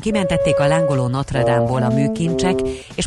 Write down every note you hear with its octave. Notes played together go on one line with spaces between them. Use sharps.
C#5
A#2
A3
C3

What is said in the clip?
kimentették a lángoló Notre a műkincsek és